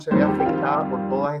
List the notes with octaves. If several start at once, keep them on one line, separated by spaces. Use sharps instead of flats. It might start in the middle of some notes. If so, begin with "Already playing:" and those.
F2 D#3 G3 C5
G4
G4
D#3 F4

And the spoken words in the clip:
se ve afectada por todas